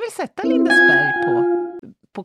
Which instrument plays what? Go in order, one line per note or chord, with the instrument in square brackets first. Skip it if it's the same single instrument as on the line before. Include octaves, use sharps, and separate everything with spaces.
[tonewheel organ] C4 E4
[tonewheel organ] F4 [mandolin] G#5
[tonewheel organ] G5
F4